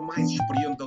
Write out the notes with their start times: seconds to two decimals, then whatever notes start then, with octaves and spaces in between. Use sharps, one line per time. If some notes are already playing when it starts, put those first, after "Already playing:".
Already playing: A5
0.16 E3 B3 D4
0.40 A2 G5
0.57 F#5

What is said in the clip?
mais experiente da